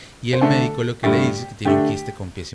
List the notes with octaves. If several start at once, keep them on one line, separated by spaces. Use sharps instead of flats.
C5
D3 A3 D4 A4
G2 D3 A3 G4
D3 A3 D4 G4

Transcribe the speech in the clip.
y el médico lo que le dice es que tiene un quiste con pies y